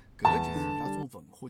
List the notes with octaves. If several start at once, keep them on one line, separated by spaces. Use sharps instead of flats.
E2 A5
D3
G3